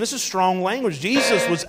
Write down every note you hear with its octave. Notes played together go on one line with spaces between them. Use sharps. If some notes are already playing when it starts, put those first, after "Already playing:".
A#3 C5 C#5 D#5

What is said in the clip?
this is strong language. Jesus was